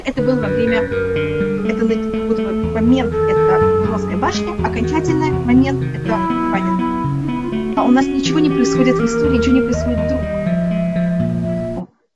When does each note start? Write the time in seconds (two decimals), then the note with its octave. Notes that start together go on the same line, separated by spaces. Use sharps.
0.18 D3 B4
0.42 F#2
0.67 F#2
0.91 F#2 A#4
1.16 D3
1.40 G3
1.58 G#4
1.64 A3 A4
1.89 A3
2.13 A3
2.38 A3
2.63 E2
2.87 E2
3.00 A#4
3.11 D#3 A4
3.36 D#3
3.61 F#2
3.85 F#2 G#4
4.10 G#3
4.34 G#3
4.59 E2 F#4
4.83 D#3
5.08 C3
5.32 E2
5.56 C3
5.81 D#3
6.05 F#3 E4
6.30 B3
6.54 F#3
6.79 B3 E4
7.04 C#3
7.21 D#4
7.28 B3 E4
7.43 F4
7.52 A3 F#4
7.77 C#4
8.01 C#4
8.26 E3 G4
8.37 F#4
8.49 C#4 G4
8.75 E3
8.99 A#3 A#4
9.24 D#2
9.49 A#3
9.73 D#2 D#5
9.81 E5
9.88 D#5
9.97 D#2
10.22 G3
10.46 F3 E5
10.71 G#3
10.96 F3
11.19 A#2
11.44 A#2 E5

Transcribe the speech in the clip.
это было во время, это как будто бы момент, это Вавилонская башня, окончательный момент, это дарование Тур. А у нас ничего не происходит в истории, ничего не происходит вдруг. О,